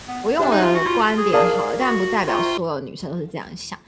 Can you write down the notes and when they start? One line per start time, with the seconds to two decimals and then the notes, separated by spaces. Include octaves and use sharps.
0.08 B3
0.39 D4 G4 C5 E5 G#5
0.51 D#4
0.62 F4
0.75 F#4
0.86 F4
1.17 G#4
1.33 G#4 A#4 D5 F5 A5
1.80 F#4
2.27 F4 C5 E5 G5 A#5 C#6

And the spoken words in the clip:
我用我的观点好了，但不代表所有女生都是这样想。